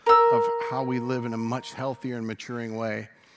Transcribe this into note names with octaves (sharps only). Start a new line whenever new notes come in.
A#4 E6